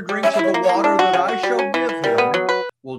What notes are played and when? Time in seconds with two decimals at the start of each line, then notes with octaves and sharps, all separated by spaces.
0.09 G3
0.23 C#4 E5
0.33 E5
0.39 E4 C#5
0.54 A#3
0.64 C#5
0.69 A#3 E4
0.84 D4
0.99 F#4
1.13 C#3
1.28 F#4
1.43 G3 F#4
1.59 C#4
1.74 E3
1.89 E3
2.03 G3 A#4
2.18 B3
2.34 F#3
2.49 B4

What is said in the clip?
drinks of the water that I shall give him will